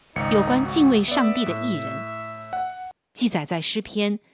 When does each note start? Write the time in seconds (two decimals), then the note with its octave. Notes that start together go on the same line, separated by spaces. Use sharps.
0.16 G#1 C#2 D#4 C#7
0.64 F#4
1.08 B3 D5 E5
1.46 A2
2.53 F#5